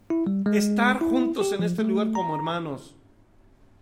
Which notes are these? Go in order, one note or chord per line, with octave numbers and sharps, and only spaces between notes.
E4
G3
G#3
E4
G4
F3
A3
A#5